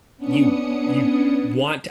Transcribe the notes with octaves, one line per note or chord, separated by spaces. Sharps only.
B3 C#4 D4 D#6 C#7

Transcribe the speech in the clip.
you you want.